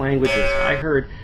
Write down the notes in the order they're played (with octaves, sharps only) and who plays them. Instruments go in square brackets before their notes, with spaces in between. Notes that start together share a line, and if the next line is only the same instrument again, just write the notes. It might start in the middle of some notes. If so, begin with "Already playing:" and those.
[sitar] C3 [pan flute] C#5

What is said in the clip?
languages. I heard